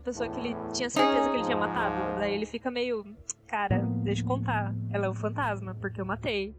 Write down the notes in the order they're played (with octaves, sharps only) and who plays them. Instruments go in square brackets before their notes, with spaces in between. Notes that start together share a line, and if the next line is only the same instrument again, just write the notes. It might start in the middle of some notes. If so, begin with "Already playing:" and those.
[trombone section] E2 A2 A3
[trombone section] C#4 [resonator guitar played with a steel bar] D#4 G#4
[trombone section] G#2 F3
[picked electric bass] A2 F3 A#3 B3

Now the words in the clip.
pessoa que ele tinha certeza que ele tinha matado. Daí ele fica meio, cara, deixa eu contar. Ela é um fantasma, porque eu matei.